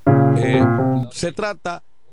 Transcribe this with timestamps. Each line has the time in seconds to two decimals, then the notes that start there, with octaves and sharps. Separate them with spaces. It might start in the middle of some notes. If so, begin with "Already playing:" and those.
0.07 A#2 C#3
0.42 C3
0.53 C3
0.60 A#2
0.78 C3